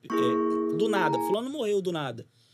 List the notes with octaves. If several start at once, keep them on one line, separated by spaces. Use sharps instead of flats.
A#3 E4 G#4 C#6
A#5
G#5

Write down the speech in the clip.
é, do nada. Fulano morreu do nada.